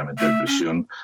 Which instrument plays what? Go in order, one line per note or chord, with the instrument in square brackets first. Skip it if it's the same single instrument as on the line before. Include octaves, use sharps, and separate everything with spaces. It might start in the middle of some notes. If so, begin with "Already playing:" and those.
[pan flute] A3 [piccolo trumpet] E5
[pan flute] C#4